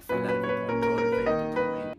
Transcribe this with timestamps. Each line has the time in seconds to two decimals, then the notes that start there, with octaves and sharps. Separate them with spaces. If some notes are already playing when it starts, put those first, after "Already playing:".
0.09 A#2 F#3 C#4 B4
0.29 B4
0.43 C#5
0.49 B4
0.67 A#2 A#3 C#4 A#4
0.82 A#4
0.98 A#4
1.12 B4
1.26 D#3 A#3 D#4 D#5
1.56 B4